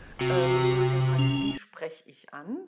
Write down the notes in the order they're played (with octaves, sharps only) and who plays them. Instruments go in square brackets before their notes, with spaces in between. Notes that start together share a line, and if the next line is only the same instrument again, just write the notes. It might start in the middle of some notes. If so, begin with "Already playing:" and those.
[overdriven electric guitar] C3 [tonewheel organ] F#4
[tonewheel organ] C#4